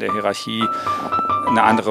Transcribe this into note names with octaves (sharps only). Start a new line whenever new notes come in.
D6
E6
D6
E6
D6
B5
A5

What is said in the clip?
der Hierarchie eine andere